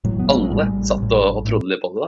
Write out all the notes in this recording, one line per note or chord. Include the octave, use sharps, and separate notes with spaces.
A1 A2 F#3
B3
A#3
A3
G#3
A1 A2 G3
A1
A2
A2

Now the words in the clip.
alle satt og, og trodde litt på det.